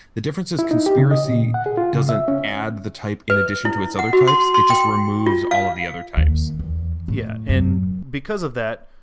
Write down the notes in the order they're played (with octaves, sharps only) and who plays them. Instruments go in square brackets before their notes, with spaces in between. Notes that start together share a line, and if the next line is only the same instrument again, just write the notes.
[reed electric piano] E4
D#4
G4
C#3
D#5
A#2
F#5
G#4
F4
C#3
E5
C#4
[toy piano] B4
E4
F#5
F#4
C6
C6
G5
F4
F5
[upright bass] D#2
E2
A2
F#2